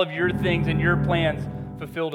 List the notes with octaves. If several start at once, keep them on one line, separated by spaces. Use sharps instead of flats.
C2 G#2 D3 B3